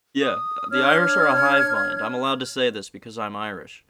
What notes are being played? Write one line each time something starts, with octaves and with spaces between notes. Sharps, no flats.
D#6
D4 C#5 F6 G#6